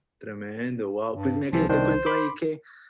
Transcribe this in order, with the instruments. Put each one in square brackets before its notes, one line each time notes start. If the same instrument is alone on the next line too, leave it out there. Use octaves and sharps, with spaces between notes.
[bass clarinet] G2
[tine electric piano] C2 C3 E3 [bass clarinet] F3
[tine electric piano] C2 D#3 D4 [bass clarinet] C5
[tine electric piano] B5 C6 D6